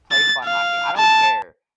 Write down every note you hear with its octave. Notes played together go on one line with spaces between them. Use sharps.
A6
F5
A5